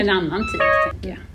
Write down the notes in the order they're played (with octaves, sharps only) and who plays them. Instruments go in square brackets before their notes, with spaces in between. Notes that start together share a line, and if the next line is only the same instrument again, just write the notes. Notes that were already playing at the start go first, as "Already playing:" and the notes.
[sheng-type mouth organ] E6
[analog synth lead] C#5 [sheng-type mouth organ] D#5